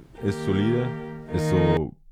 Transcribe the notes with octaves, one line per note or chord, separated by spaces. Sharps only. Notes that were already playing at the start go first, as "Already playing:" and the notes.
D#3 A#3 G4 A#4
D#3 A#3 D#4